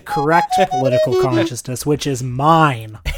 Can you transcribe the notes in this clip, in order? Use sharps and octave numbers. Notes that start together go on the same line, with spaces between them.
G#5
G#5
F#5
F#5
C#5
D#5
F#4
E4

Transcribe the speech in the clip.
correct political consciousness, which is mine